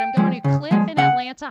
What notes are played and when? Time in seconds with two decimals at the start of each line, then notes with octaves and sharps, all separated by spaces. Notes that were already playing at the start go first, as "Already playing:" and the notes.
Already playing: G5
0.17 F3 G#3
0.44 C#3
0.71 F3 G#3
0.97 C#3 F#5